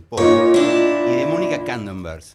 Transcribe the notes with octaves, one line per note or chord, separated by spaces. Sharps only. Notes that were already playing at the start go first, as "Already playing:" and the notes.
A#2 A#3 D#4 C#5
D4 E4